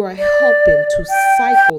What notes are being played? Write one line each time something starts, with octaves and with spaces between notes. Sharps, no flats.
D5
G5
G5